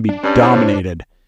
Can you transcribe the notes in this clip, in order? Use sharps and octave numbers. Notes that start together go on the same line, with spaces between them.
D4
G2 C#4 D5
E4 C5 C#5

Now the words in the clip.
be dominated